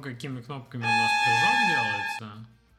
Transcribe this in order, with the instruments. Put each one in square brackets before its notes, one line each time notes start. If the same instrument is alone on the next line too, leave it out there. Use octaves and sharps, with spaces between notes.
[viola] G#5 A5